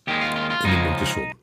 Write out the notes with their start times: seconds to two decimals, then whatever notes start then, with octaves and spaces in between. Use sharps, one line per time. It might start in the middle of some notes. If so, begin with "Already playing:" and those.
0.07 D#2 D#3 G#3 G4
0.21 F4
0.36 F4
0.50 F4
0.64 C#2 C#3 F3 G#3 D#4